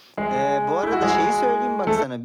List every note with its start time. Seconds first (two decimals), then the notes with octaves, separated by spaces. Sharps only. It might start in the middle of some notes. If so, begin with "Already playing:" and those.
0.17 G#3 G#4
0.83 E4
0.93 F#4
1.02 G#3 G#4
1.87 A3 A4